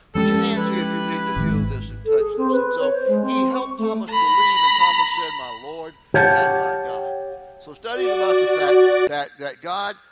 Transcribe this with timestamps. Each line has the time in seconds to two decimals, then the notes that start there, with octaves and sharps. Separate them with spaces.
0.15 F3 G3 G#3 C#4 A4
0.57 E4 G4 B4
1.37 G#1 G#2
2.05 A4
2.19 G#4
2.37 C4
2.52 B4
2.80 C#5
2.93 C5
3.08 G#3
3.22 C4
3.52 C#6
3.78 A3
4.11 A#5 B5
6.14 G4 C#5 F5 F#5 A5
7.91 F#4 D5